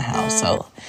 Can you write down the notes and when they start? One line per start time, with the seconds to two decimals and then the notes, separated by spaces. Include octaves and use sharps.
0.11 A3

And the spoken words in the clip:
house. So